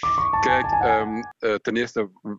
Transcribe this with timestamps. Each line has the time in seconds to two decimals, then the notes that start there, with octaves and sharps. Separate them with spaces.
0.03 D6
0.18 C#6
0.33 A5
0.49 G#5
0.64 A5
0.73 G#5
0.81 F#5
0.89 G#5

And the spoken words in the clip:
Kijk, uh, ten eerste,